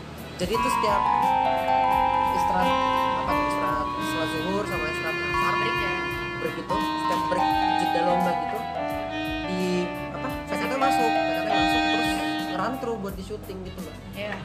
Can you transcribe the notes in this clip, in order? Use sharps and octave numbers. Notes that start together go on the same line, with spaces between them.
A#3 B5 C#6
A#5 C6
C6
B3 A5 B5
G#5 A#5
C4 G5 A5
E5 F#5
G5 A5
B5
G#5 A#5
A5 B5
G#5 A#5
C4 B5
C6
A5 B5
A#5 C6
D4 B5 C#6
B5 C#6
D#4
F4
B5 C#6
D#4 A#5 C6
A#5 C6
D#4 G5 A5
G5
F#5 G#5
G5
G#5
B3 F5 G5
D4 E5 F#5
D#4
D4
D4
D4
D#4 F5 G5
E5 F#5
D#4 F5 G5
D#4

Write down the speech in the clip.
jadi itu setiap istirahat apa tuh istirahat setelah zuhur sama istirahat asar Break ya. break gitu setiap break jeda lomba gitu di apa PKT ya? masuk PKT masuk terus ngerantru buat di syuting gitu loh Iya.